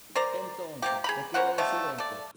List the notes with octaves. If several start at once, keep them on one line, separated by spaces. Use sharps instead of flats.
A#4 C5 D5 A#5
C3 A#3 G4
G#4 A#5 B5
C#4 A#4 C5 F#5
D#3 F3 G3 A3
A4 D5